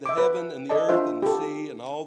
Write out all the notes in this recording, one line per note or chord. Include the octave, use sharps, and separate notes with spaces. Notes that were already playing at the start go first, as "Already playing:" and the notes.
E5 D6
B4
A4 D5 D#5 A5
D4 F4 C5 E5
G4 A4